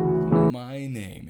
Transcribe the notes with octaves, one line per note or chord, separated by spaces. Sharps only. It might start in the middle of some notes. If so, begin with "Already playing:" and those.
Already playing: D2 C#3 E3 F#4
C#3 E3